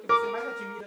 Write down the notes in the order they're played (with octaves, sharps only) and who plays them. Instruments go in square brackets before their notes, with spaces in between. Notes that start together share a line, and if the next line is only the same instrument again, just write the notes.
[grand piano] A#4 [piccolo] D6